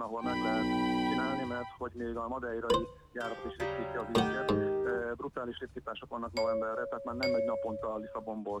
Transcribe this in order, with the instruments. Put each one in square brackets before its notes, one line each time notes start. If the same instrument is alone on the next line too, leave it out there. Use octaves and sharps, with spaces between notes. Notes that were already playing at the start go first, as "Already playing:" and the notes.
[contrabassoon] B1 [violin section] G5 B5
[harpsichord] B4 C5
[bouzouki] F3 G4
C#3 F#3 G3
[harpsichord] A2 F#5 [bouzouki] D#3 G4
[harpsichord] G#2
[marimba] C#5
C#5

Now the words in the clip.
ahol meg lehet csinálni, mert hogy még a madeirai járatot is ritkítja az EasyJet. Brutális ritkítások vannak novemberre, tehát már nem egy naponta Lisszabonból